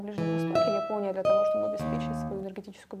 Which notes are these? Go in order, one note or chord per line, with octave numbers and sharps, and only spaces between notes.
E3
E5
D#5
D#2